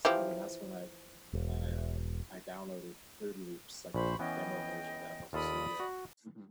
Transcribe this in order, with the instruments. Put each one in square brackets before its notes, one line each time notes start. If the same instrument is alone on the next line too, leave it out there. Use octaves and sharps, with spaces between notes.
[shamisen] E3 F3 G4
[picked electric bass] E1
[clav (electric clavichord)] A#1 [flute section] C5 B5 C#6
[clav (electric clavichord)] E3 B3 C#4 [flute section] D#5 G5
[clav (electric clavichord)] D#2 F4 A4 [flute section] D5 B5 D#6
[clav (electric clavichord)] F#4